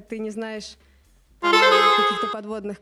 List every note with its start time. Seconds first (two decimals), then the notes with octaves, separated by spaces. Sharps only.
1.43 F4
1.53 A4
1.62 C5
1.71 G#4